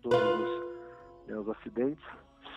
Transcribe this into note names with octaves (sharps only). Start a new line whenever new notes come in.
F4 B4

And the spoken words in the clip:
todos os, né, os acidentes.